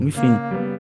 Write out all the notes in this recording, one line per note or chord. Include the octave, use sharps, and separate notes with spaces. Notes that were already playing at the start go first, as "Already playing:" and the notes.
C#3 A#3
G3 B3